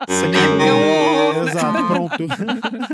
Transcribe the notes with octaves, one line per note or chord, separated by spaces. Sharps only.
F#2
F#2
D#3
F3